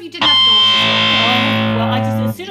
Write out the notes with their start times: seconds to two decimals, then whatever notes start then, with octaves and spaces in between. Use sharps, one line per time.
0.22 A2 C6